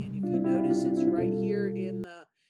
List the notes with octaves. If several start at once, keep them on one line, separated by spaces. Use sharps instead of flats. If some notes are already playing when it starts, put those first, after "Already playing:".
Already playing: C3 G3
D4 F4
C4 E4
E4 G4
D4 F4
D4 F4
D4
C4 E4
D4 F4
B2 G3 F4 A4